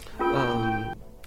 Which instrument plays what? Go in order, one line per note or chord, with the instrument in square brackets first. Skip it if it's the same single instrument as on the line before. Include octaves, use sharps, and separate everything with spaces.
[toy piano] C#4 F4 A#4 [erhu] G5